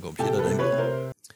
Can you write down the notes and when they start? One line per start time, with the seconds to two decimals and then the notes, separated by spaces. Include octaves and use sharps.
0.19 C3 G4 A4
0.39 A4 B4
0.46 C3
0.59 B4 C#5
0.72 C3
0.78 A#4 C5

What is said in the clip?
kom ikke inn av den grunn.